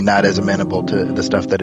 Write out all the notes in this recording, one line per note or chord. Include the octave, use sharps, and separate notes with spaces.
D#3 F#3
F3
D#2
F3
D#2 D#3
D#2 C3
C#3
G#2
C3
G#2
G#2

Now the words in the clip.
not as amenable to the stuff that